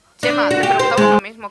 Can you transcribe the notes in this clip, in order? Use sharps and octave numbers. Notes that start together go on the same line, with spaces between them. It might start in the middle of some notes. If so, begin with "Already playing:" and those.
D4
F#4
G4
C5
G#3